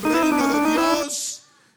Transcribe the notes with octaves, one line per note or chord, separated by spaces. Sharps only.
D#4
E4
D#4
D4
C#4
D4
D#4
E4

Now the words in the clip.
reino de Dios